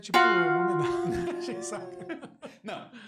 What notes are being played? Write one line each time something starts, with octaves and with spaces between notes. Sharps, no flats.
F4 F#4 F5 F#5